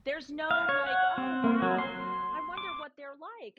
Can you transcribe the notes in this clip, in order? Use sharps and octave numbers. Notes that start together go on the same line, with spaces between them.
F5
C#5
F#5
C4
A#3
F#3
C6
D6